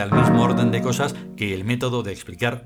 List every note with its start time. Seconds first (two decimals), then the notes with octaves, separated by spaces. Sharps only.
0.12 D#3 F#3 A#3 D#4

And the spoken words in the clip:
al mismo orden de cosas que el método de explicar